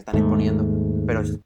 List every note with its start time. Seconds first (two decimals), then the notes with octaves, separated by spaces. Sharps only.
0.13 D#2 G#2 A3